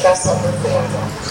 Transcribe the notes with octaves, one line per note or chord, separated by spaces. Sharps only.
G#2 D3 D#3 F#3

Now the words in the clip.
Track number four.